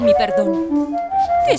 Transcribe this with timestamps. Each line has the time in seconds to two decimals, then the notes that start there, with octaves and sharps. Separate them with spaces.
0.01 D5
0.15 F#5
0.28 C#5
0.45 E4
0.69 D4
0.92 F5
1.10 G5
1.27 F5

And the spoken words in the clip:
mi perdón. Te